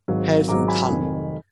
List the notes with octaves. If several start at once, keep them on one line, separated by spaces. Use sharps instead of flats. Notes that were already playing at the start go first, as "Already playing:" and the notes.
G#1 G#2 F#3
G#1 G#2 F#3 A#5 D6
G#5 B5
F1 F2 D#3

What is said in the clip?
helfen kann.